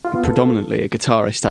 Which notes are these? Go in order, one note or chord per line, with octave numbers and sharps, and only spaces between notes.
F4
B3
A4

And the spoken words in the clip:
predominantly a guitarist.